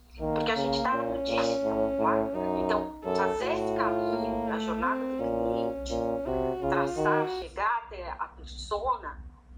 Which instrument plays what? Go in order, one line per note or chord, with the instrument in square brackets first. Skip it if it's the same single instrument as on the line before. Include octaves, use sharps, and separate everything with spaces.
[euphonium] D#3 [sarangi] A#3
[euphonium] C#3
[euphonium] A#2 [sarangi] C#4
[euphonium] A#2
A2
A2
[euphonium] F#2 [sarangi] D#4
[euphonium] F#2 [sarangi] A4
[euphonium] A2 [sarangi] F#4
[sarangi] F4
A#3
A3
C4
[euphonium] A#2 [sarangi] C#4
[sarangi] C#4
[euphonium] A#2 [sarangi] C#4
[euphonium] C3 [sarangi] F#4
[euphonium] C#3 [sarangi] F4
[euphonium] D#3 [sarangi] F#4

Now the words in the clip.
porque a gente está no digital, né? Então, fazer esse caminho da jornada do cliente, traçar, chegar até a persona,